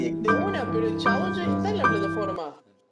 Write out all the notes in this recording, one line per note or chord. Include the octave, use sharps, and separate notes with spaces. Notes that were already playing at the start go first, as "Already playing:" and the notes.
Already playing: E3 G3
G2 D6 G6
E3
G3 D6 G6
G2
E3 D6 G6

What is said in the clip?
idea. de una, pero el chabón ya está en la plataforma.